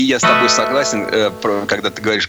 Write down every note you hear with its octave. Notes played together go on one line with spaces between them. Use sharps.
A3 F#4 B4 D#5 E5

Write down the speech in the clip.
я с тобой согласен, э, когда ты говоришь